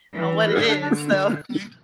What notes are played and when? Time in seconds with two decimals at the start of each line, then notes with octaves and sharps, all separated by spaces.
0.14 E3
0.54 D3 G#4
0.69 D4
0.82 D4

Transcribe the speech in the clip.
on what it is. So